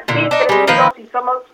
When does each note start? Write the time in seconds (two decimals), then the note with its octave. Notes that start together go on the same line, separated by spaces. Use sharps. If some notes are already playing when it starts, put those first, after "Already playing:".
0.08 A#2 D3
0.31 D4 D#4
0.49 G3 G#3
0.67 D#3 F3 A#3 B4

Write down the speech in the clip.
Sí, tres mil dosis, somos